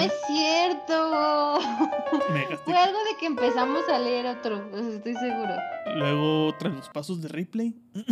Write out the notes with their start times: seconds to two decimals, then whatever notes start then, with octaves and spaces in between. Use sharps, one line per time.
0.09 D5
0.23 G#5
0.37 G#5
0.51 G5
1.12 F5
1.22 F#5
1.63 G#5
1.78 G5
1.92 D5
2.06 C#5
2.20 C#5
3.37 B4
3.47 A#4
3.61 C5
3.75 C#5
3.89 D5
5.15 F#5
5.30 G5
5.44 F#5
5.58 F5
5.72 E5
5.86 D#5
6.00 C5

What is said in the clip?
No es cierto. Fue algo de que empezamos a leer otro, estoy seguro. Luego, tras los pasos de Ripley,